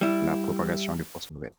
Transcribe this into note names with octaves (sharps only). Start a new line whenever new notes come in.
G3 E4